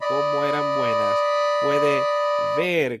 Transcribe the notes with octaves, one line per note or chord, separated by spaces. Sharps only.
D5 D#5 B5